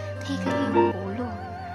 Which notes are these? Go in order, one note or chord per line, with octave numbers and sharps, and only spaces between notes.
F#3
A#2 B4 D5 E6
G#3 B3 C#4
F4 A#4 A5 A#5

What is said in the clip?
配个玉葫芦，